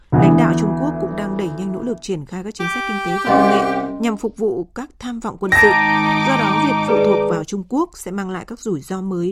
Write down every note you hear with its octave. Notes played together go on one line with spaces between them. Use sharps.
D2 E3 B3
G4
C2 C#4 D#5 C6
G#1 D#4 G5 A5 D6 A#6
G#4 B4 D5